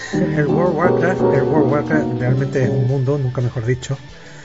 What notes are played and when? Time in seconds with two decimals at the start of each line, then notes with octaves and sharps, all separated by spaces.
0.13 D#2 D#3 G3
0.49 D#2 D#3 G3
0.84 B2 G#3 C#4 G4 A#4
1.20 B2 G#3 C#4 G4 A#4
1.55 B2 A#3 D#4
1.91 B2 A#3 D#4
2.26 C#2 C#3 G3
2.61 C#2 C#3 G3